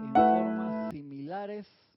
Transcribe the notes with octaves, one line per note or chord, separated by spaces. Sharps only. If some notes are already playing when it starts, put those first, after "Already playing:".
Already playing: A3
A3 E4 B4 E5 F#5